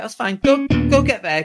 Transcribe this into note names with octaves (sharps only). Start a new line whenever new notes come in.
C#4
D#2 A#2 B3 D4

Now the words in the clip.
That's fine. Go Go get there.